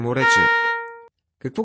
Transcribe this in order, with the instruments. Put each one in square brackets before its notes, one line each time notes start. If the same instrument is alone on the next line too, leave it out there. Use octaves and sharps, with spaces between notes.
[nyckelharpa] A#4